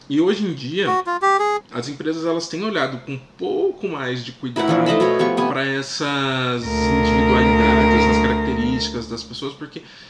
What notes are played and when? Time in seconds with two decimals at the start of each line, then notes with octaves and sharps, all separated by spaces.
0.87 F#4
1.07 F4
1.22 G4
1.39 G#4
4.56 E4 A#4 B4 F#5
4.68 E3 F3 D4
4.86 A3 D#5 A5 B5
5.00 B2 B3 C#5
5.19 F3 B3 G4 C#6
5.37 C3 B3 G#5
6.65 D2 A#4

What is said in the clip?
E hoje em dia, as empresas elas têm olhado com um pouco mais de cuidado para essas individualidades, uhum. essas características das pessoas, porque